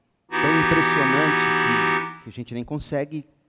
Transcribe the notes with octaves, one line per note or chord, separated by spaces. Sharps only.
E3 B3 D#4 E4 F#4 G4